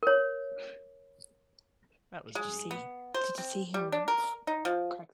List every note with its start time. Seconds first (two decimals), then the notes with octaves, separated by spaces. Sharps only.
0.03 A#4 C#5
2.35 G#3
2.71 B3
3.14 C5
3.38 C4
3.74 G3
3.92 D4
4.08 A#4
4.47 D#4
4.65 F3